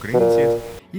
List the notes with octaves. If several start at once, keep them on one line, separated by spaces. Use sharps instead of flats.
B2
A#2